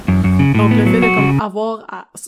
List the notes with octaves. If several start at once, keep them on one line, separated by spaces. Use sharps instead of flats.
F#2
F#2
C#3
A2
B3
F#3
F#4
C#3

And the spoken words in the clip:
Mm. Donc le fait de comme avoir à-